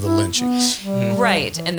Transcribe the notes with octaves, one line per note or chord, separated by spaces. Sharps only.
E4
B3
G3
E3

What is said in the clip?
the lynchings. Mhm. Right. And